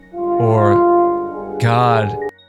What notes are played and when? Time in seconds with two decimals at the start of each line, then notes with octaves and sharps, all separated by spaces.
0.14 G2 D3 G#3 F4
1.33 G1 G2 D3 G3 G#4
1.92 G#4